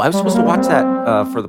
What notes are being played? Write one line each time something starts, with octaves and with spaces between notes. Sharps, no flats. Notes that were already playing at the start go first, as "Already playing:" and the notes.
G3
F#3
A#3
G3
C4